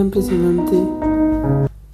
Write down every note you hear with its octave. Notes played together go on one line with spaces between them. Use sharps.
B3
D#4
D#4
C#3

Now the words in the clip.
impresionante